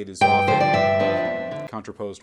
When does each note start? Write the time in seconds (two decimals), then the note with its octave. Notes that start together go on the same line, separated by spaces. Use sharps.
0.21 G2 G5
0.47 D3 F3 C5
0.60 D5
0.73 G2 E5
0.99 F3 B3 D4
1.25 F2
1.51 D3